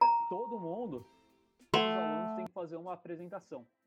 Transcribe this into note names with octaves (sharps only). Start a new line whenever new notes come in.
A#5
A3 F#5 C6